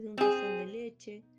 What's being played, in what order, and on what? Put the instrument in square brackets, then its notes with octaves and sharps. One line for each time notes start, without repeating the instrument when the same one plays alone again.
[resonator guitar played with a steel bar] C4 G#4